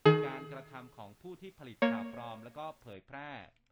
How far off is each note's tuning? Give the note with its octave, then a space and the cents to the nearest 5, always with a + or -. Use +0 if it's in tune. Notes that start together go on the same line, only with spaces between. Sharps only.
D#3 +0 G#4 +35
A#3 +0 C#5 +0